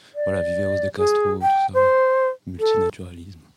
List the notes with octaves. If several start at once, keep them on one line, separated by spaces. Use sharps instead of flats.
D5
G#4
G5
C5
A4